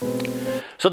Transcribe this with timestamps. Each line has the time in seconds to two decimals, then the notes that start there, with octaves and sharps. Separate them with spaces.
0.01 B2 G#3 C4 B4
0.46 C5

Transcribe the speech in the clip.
Så